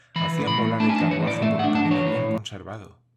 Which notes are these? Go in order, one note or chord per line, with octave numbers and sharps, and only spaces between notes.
E3 B5
A2
B5
A3
D4 A5
G#5
A5
E3
C#5
A2
D5
A3 E5
F#5
D4
A5
E3
C#5
A2